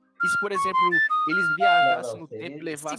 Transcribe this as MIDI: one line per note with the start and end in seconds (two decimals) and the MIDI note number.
0.20 0.41 89
0.55 0.72 85
0.73 0.88 84
0.92 1.06 93
1.10 1.28 87
1.31 1.55 89
1.60 1.93 77